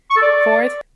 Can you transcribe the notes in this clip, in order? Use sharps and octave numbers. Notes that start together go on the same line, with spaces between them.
C#6
A4
D5